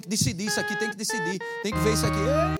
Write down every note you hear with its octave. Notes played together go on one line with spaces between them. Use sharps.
G#4
A4
A#4
D#2 D#3 C5
C#5
D#5